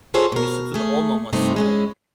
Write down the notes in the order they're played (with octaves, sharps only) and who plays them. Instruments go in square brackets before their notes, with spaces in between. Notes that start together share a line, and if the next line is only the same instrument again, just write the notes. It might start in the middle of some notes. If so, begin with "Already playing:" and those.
[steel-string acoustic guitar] F4 G#4 A4 C5 C#5
B2 A#4
A3 G#4
G2 C3 A3 C4 D#4
G#3 C#4 E4